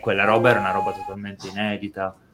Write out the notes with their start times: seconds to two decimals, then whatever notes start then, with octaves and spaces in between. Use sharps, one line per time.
0.14 F5
0.21 F4 C5 G5
0.31 F5
0.41 G#5